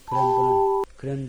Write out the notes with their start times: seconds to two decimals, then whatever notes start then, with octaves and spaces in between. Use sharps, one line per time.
0.08 A5
0.11 B5
0.15 G5
0.19 G4